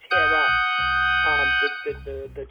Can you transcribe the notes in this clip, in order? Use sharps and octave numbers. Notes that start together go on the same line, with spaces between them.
F#5 D#6 F#6 G6